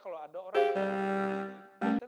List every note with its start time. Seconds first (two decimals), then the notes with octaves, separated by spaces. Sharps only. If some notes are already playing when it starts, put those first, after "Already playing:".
0.55 G4 G#4 C5 F5
0.76 G3 D5
1.81 G3 A3 C#4 A#4